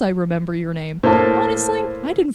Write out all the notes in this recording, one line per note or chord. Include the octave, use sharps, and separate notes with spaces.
A2 A#3 C5 A5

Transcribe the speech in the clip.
I remember your name. Honestly, I didn't